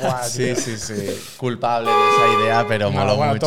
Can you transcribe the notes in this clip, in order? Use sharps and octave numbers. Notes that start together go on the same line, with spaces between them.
G#4 B4 D6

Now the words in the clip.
Guau, Sí, sí, sí. Culpable de esa idea, pero No, moló bueno, mucho.